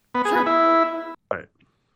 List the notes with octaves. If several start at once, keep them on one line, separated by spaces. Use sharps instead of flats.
B3
G#4
B3
E4